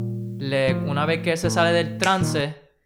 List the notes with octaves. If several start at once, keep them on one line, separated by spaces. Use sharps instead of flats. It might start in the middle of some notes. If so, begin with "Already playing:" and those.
Already playing: A#2 G3
A2 F3
A2
A#2 D#3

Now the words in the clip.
Le, una vez que él se sale del trance,